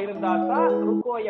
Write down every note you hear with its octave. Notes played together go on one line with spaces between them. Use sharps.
G#3 E4 E5
F#5
C#5
B4
G#3 E4 G#4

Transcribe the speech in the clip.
இருந்தா தான் ருக்குவை